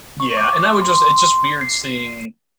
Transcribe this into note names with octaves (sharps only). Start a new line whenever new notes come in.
C#6
D6
C6
C7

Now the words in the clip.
Yeah, and I would just it's just weird seeing